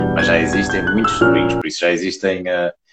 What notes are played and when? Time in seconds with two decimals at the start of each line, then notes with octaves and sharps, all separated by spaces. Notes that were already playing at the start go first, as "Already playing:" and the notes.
Already playing: E2 B2 G3 B3 D4 G6
0.19 G#6
0.53 G#6
0.70 G6
0.87 F#6
1.04 E6
1.21 A#2 F3 A#3 C#4 F6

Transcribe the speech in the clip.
mas já existem muitos sobrinhos, por isso já existem uh,